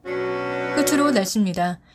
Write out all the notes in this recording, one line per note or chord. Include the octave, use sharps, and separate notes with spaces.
B2 F#3 C#4 D4 F#4